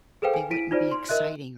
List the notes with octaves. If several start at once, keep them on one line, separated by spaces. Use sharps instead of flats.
G#4 A4 B4 C5 F5 G5
G#5
E4 B6 D7 D#7
D#4 F4 C5 D5
C6
A#4 D#5 E5 F#6